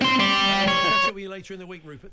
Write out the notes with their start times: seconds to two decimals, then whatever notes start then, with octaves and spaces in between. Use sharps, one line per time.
0.02 C4 C6
0.20 G3 D5
0.68 C#5